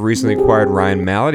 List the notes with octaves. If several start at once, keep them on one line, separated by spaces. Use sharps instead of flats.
C4
G#4
G4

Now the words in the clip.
recently acquired Ryan Mallett.